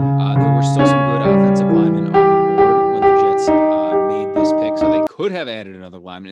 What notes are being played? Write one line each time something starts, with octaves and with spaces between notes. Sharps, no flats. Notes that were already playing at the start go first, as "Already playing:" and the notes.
Already playing: C#3
C#3
C#4
G3
E3
G4
G4
G4
D#4
G4
D#4
D#4